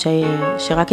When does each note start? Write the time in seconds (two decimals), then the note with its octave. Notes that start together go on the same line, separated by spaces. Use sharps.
0.22 C#4 F#4 A4
0.42 C#5
0.61 C#5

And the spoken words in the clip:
ש, שרק